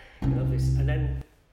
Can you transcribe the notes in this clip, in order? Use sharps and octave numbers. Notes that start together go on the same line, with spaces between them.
C2 C#4